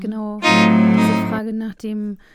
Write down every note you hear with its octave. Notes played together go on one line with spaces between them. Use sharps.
A2 F#3 A3 C4 D#4 F4
D#4